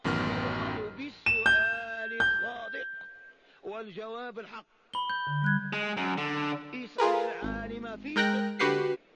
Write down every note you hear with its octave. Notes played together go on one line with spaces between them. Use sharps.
A1 F#2 D#3 B3 F6
E7
G6
G6
B5 G7
G6
D3
G3 F#6 G#6
G#3
F#2
D3
F4 G#4 A#4 B4
G#1
G#3 A#4 G5 F#6 A#6
D3 F#4 G4 B4 F#5 C7